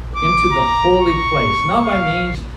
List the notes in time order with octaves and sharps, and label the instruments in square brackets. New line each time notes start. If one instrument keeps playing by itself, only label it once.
[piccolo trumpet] D6
A#5
C#6
F5